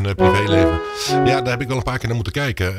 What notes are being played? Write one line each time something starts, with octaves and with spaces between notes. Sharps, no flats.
F#3 B4
E3 G#4
C#3 F#4